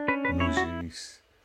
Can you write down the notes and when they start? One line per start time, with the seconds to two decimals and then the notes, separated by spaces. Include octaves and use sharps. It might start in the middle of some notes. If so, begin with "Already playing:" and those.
Already playing: D4
0.08 C#4 B4
0.25 B4
0.40 E4 C#5
0.57 F#4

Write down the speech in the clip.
nos diz: